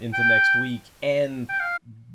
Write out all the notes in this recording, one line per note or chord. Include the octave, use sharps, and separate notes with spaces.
G5
G5
F5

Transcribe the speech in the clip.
into next week and